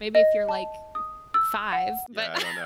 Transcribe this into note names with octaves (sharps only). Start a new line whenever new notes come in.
D#5
A5
D#6
E6
F#5